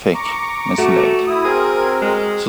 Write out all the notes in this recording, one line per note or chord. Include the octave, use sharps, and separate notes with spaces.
A#5 C#6 D6
A3 F#4
E4 D#6
C4 G#4 A#4
G#3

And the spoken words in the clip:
fikk mens han levde. Så